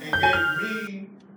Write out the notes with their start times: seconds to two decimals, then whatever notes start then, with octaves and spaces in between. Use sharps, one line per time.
0.13 G6
0.23 G#5
0.33 F6